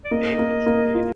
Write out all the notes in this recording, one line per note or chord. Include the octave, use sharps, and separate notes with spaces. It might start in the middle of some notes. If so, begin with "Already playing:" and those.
D5
A#3 D#5
A#3
A#3
F4